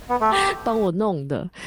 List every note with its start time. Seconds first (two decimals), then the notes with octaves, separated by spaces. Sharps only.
0.09 B3
0.21 A3
0.32 G4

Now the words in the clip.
帮我弄的，